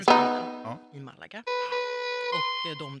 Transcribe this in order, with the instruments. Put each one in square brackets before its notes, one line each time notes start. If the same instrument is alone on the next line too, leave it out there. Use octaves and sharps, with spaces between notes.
[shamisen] B3 D#4
[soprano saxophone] B4
B4
C6